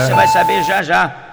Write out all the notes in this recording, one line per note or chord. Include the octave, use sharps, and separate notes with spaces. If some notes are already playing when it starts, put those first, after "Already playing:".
A5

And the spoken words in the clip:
Você vai saber já já.